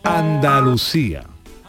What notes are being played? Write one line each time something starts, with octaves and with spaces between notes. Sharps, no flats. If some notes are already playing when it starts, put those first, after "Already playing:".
G#3 G#5
G#3 D#6